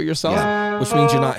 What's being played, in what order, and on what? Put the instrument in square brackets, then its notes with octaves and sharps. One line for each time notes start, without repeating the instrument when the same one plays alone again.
[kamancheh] G#3
A#3